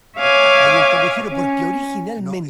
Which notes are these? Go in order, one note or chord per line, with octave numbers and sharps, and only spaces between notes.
C#5 E5 F5 G#5 D6
C#4